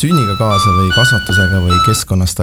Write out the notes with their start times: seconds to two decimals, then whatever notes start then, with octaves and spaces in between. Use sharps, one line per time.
0.11 E6
0.51 D6
0.91 F#6
1.30 F#6
1.70 E6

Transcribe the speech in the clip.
sünniga kaasa või kasvatusega või keskkonnast,